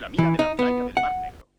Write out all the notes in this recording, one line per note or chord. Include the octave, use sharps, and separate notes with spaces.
E3
D#4
B3
F#5